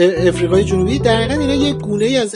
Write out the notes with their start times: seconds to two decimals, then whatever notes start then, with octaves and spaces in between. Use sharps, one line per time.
0.17 B1 B2 F#3 F#4
0.34 E4
0.52 E2 D#3 F#3 E4
0.71 F#4
0.88 C2 C3 F#3 G4
1.01 A4
1.13 B4
1.25 G1 F#2 F#3 C5
1.37 B4
1.49 A4
1.61 D#3 G4